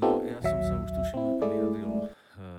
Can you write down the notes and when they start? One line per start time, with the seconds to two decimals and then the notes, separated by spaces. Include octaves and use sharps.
0.02 B3 C4 D#4 F4 G4 A4
0.42 A#1 D#2 F#3 E5
1.14 C4 E4
1.42 G#3 A3 E4 G#4 D5